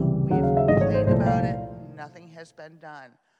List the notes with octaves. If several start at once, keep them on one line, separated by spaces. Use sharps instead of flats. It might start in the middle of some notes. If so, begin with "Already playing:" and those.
Already playing: C#2 C3 E3 G3
D#2 C#3 F#3 F#5
F5
E5
G#1 G#2 E3 A3 D#5
C#5
C5
C2 A#2 F3 A3 C5
F5